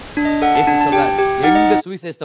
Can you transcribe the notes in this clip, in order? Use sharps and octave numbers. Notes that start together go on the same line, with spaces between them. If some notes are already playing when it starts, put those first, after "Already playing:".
D4
D#5
A4 F#5
A5
D4 A5
A5
G4 G5
G4
D#4 F#5
D#5